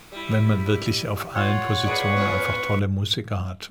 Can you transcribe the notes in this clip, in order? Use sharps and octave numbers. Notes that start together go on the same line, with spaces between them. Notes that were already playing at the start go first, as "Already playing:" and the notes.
G3 E4
F4 C#5 F#5
F4 G#4 B4 D5 C#6
B3 C#4 F4